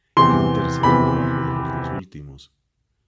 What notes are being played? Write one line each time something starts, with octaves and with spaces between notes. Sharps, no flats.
E2 C3 E3 C6
E2 C3 E3 B5